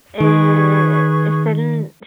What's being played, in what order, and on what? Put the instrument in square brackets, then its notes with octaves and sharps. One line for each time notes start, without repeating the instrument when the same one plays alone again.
[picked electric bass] D#3 [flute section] G#4 B4 C#6